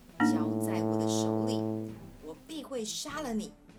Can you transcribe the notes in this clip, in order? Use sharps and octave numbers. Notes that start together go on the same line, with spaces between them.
A2 A#3 D4 D#4